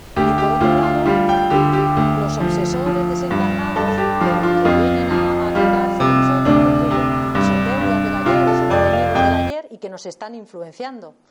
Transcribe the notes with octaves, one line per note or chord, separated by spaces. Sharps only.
D2 G4
G4
D2 F4
F4
G3 F4
G5
D3 G4
G4
D2
F3
F3
G2
G2 A4
A4
G4
F3 F4
F4
F2 F4
F3
G3 F4
C3
D2 D4
C3
G2
G2
C3 F4
A4
F2 D5
F5
F2 G5